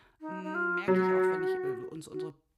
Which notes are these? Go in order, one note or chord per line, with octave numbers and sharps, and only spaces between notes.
D#4
D#4
F4
F#3 F#4
F#4